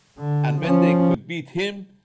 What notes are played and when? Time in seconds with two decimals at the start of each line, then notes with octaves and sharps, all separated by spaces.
0.19 D3
0.60 F3 C#4